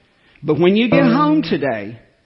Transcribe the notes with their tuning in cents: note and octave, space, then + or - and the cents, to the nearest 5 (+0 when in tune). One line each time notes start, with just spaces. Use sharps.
E3 +0 D5 -25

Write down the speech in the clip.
But when you get home today,